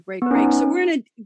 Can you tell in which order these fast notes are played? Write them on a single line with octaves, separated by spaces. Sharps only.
B3 B4 C#4 D#4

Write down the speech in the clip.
break ranks. So we're in a